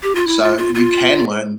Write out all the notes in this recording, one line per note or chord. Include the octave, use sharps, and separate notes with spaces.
G4
F4
E4
F4
F4
F4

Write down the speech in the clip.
So you can learn.